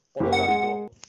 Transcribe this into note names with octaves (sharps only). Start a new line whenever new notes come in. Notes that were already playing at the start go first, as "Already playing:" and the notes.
F#1 A#3 G4
F#5
G#3